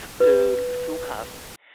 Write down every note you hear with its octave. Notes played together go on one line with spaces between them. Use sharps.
B4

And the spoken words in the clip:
øh, flughafen.